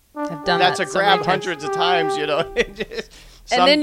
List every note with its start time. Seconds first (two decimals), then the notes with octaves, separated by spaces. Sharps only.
0.16 D4
0.45 G4
1.04 G#4
1.64 G4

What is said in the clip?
I've done that's that a so grab hundreds of times." You know, And Some- then